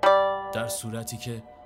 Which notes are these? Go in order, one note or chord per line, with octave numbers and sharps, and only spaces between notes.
G3 D5